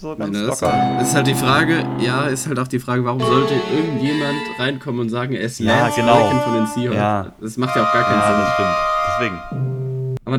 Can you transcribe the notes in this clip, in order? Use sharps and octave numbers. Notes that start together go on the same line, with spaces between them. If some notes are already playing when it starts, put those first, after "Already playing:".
C3 G#3 F#5
F#3 A3 G#4 A4 E5 C#6
A#3 A5 B5
D4
D#5 F5 C6 D6 D#6
C3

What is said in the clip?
so ganz Nein, locker. Es ist halt die Frage, ja, ist halt auch die Frage, warum sollte irgendjemand reinkommen und sagen, er ist ja, Lance genau. von den Seahawks? Ja. Das macht ja auch gar keinen ja, Sinn. Ja, das stimmt, deswegen. Aber